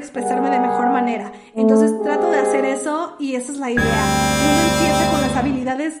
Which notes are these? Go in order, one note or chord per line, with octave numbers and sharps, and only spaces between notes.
G3 G#4 A#4 F#5
A3
G#3 C4 G4 G#4
F#1 D2 G3 C4 G#6